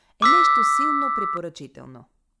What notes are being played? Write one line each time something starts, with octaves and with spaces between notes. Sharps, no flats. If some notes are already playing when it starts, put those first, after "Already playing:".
D6 E6 B6